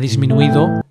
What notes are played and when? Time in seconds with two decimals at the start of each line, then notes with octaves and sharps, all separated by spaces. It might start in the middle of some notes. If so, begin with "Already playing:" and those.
0.08 A2
0.30 A3
0.41 G5
0.52 E3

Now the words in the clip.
disminuido